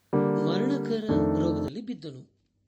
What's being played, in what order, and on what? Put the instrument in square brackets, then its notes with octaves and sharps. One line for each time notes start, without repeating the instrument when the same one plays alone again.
[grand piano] D3 G3 A#3
F2 D#3 A3 D4 A4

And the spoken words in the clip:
ಮರಣಕರ ರೋಗದಲ್ಲಿ ಬಿದ್ದನು.